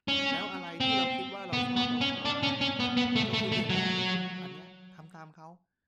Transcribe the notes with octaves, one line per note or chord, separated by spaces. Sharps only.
C#4
C4
B3
B3
C#4
D4
C#4
C#4
B3
B3
A3
A3
A3
F#3